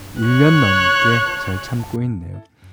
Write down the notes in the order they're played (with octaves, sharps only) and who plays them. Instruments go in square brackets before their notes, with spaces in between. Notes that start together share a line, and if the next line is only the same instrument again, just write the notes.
[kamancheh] C#5 F#6